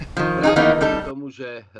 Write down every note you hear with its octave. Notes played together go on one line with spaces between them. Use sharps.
D#3 F3
D#4 F#4 G#4
D#3 E3 A#3 B3 D#4
G3 D#4 A4